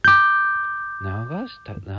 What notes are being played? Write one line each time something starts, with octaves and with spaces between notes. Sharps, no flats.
D6 G6